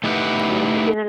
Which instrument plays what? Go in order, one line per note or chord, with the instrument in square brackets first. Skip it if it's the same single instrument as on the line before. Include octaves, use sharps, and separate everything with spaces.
[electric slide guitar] A3 D#4 E4 G4 B4 F#5